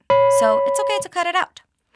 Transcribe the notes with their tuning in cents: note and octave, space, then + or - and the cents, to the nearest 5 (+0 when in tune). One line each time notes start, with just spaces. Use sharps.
C#5 -5 B5 +0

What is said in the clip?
So it's okay to cut it out.